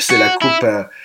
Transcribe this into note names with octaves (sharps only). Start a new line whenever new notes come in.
F#4
E4